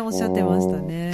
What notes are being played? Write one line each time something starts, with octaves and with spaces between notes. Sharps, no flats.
F#2